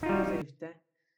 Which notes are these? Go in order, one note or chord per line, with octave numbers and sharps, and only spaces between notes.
G3 D#4 F4 F#4